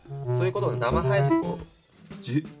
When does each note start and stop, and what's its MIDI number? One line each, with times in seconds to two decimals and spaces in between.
0.08 0.22 49
0.25 0.48 47
0.56 0.83 47
0.91 0.98 38
1.03 1.11 48
1.16 1.28 49
1.30 1.38 64
1.43 1.53 53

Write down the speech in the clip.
そういうことを生配信こうじ